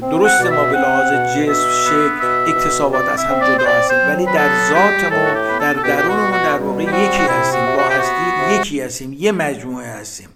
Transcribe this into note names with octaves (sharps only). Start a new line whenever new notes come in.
C4
F#5
B2 D5
E5
C4 F#5
B2
B2 E5
B3
B2 E5
B2
C4 D5
E5
C4
D5
C5
C4 D5
C5
F#3
B4
B3 A4
G3 G4
A2 A4
F#4
G4
B3 B4
A4
A4
B2 G4
G4
F#4
B2
F#4
G3
G4
C4 F#4
F#4
C3 E4
F#4
C3
F#4
G4
B3 F#4
C3